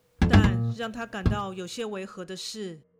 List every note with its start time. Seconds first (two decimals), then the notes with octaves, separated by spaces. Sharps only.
0.22 F2
0.33 G2
0.44 A#2
1.26 A2